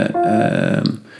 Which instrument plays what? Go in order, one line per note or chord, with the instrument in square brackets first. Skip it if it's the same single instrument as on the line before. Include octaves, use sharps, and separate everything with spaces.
[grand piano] F4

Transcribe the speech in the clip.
uh,